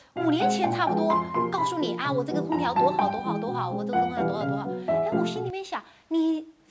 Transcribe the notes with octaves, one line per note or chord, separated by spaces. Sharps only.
B2 F5
G#3 C4 F#5
A#2 G5
F3 G#3 B3 G5
F2 C6
C3 F3 A#3 C6
C3 B5
F3 A#3
C#3
E3 G3 B3
F2 A#5
C3 D#3 F#3 A5
G2 G5
E3 G#3
B2
G#3 C4
F2 F#5
C3 E3 G3 B3 F5
C#3 F5
F#3 B3
E2 E5
C3 F3 A3 F5
B2